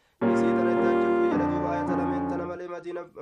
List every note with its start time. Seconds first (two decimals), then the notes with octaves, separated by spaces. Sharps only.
0.21 A#2 G3 A#3 C#4 F4
0.77 A#2 G3 A#3 C#4
1.32 F2 D3 F3 D4
1.87 F2 D3 F3 C#4